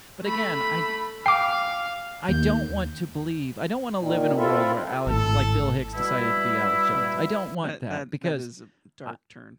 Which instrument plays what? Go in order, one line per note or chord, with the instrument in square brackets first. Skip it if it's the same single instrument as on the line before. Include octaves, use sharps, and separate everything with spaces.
[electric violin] A3 B5
[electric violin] F5 [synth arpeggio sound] G5 D6 [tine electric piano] C7
[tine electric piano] D#2 [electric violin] G6
[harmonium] A#2 D#3
C4 E4 F4 A4 E5
[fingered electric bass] G#1 A2 [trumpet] A4
[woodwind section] B2 G3 E4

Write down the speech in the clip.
But again, I I don't want to believe. I don't want to live in a world where Alec, like Bill Hicks, decided to be Alex Jones. Yeah. I don't want that, That- that- that because is a dark turn.